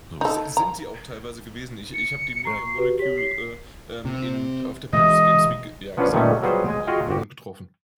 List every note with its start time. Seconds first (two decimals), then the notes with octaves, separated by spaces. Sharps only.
0.21 D#4 A4
0.57 A#5
1.94 C#7
2.45 A#5 C#6 C7
2.78 F#4 G4 B4
2.99 G4 C#5 B6
3.17 C7
4.05 C3
4.93 B2 E3 G#3 D#5
5.97 F3 B3 C#4 D4 F4 B4
6.13 A#2 D#3 G3 A3 B3 C#4
6.42 F#3 G3 B3 F4 G#4 C5
6.68 G#3 G#5
6.87 F4 F#4 G#4 D#5 F5 G5
7.09 G1 F#4 G4